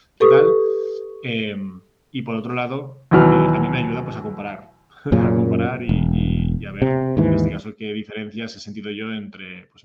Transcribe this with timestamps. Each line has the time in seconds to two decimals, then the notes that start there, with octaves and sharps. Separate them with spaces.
0.20 G4 A4 B4 C#6 D#6
3.11 D#2 B2 E3 F#3 F6
5.12 F#2 A#2 C#3
5.89 E1
6.82 C3
7.17 D#2 G#2 E3